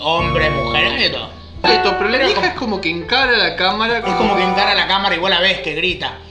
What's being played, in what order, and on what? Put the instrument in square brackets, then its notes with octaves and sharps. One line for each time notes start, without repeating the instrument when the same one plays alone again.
[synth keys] B1 F#2 C#3 [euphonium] A#2 [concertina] C#6
[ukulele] F#4 A5
[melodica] G3 B3 F#5 D6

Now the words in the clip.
hombres, mujeres, hay de todo. Ahí todo, pero la Pero vieja como- es como que encara la cámara. Es como que encara la cámara y vos la ves que grita.